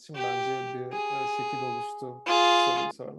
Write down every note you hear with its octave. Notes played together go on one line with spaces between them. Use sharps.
G4
G#4
F4 G#4